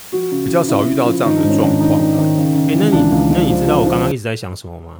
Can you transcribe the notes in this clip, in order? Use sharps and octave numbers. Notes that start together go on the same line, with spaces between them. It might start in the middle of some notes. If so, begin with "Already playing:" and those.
F3 F#4
C#3
F3
C#3 E4
C#3
F3
D#3 D#4
D4
G#2
C#4
D#3 D4
D#3 D#4
D#3
D#3
C#3
C#3
E3
C#2 D4
C#2
C#2
F3
F3
F3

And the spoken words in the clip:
比较少遇到这样的状况啦。哎，那你那你知道我刚刚一直在想什么吗？